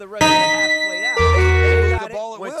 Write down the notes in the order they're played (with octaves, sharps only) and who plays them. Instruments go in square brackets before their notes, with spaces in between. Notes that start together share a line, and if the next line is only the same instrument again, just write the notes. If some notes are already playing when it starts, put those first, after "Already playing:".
[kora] D#4 [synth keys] B6
[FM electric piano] E2 A#4 [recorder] D6
[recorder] F#4